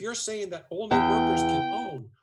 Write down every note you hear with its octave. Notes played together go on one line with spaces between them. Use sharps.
E2 G5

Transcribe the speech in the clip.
you're saying that only workers can own